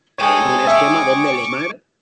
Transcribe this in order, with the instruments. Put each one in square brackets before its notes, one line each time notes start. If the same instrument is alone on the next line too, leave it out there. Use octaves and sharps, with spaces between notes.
[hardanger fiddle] G#3 [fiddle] A4 [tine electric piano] C#5 G5
[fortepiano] E5 [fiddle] C#6 D6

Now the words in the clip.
en un esquema donde Lemar